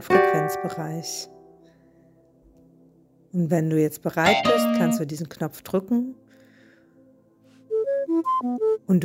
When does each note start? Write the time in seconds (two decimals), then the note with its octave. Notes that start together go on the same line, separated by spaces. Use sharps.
0.10 F#4 G4 D5
4.26 E5 F5 G5
4.45 A#3 D#5
7.71 A4
7.86 C#5
8.08 E4
8.25 C6
8.42 B3
8.60 A4